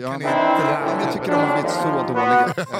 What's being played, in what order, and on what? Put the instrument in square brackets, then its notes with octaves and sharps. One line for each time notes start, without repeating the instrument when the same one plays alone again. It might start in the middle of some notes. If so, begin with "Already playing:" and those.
[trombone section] D#3 E3 C4 D4 E4
A#1 A2 D3 E3 F#3
F2 F#3 G#3 D4
D#2 F3
B3 F#4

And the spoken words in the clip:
kan ni dra Nej, men Jag tycker helvete? de har blivit så dåliga,